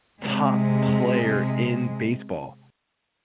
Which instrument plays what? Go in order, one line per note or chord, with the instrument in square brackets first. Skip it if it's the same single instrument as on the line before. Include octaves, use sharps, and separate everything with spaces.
[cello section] C3 G#3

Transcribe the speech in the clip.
top player in baseball.